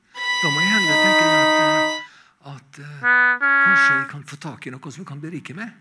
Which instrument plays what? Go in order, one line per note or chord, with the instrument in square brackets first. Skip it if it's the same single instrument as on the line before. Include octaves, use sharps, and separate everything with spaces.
[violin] B5 B6
[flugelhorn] D#4
[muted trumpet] B3
C#4